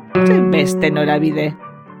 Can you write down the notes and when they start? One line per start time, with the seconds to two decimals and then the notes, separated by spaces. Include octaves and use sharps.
0.15 F#3